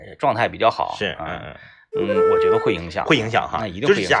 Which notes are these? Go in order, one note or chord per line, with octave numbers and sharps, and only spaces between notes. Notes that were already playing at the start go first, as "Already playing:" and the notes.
A4
F4
C5
A4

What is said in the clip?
状态比较好，是，啊嗯嗯。嗯，我觉得会影响，会影响哈，那一定就是会影响。